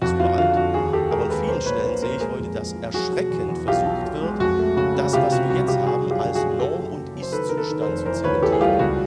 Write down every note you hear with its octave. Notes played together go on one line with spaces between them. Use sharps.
F2 F#4
F2 F4
D3 F4
F2 F#4
D#2 F#4 G#4
D#3 G4 A4
G#3 G#4 A#4
D#2 A4 B4
B1 A#4 C5
A#2 B4 C#5
A#2 A#4 C5
A#2 A#4 C5
G#3 G#4 A#4
F2
F3
F3
F#3 F#4 G#4
B2
E2
E2
B1 F4 G4
B2
B1
G#3
F2 F#4
A3
C#3 F#4
C#3
C3 F4 G4
C3 F#4
C2 F#4
C2 F4 G4
G3 F#4 G#4
F#2
F4 G4
D3
F#4 G#4
F#2
F#1 G4 A4
F#1
F#1
F#1
C5
D#3 A4 B4
D#3 A#4
A4 B4
D#3
A#4 C5
F1
E3 A#4 C5
D2 B4 C#5
E3 G4 A4
G#4
G3 F4 G4
C#2 F#4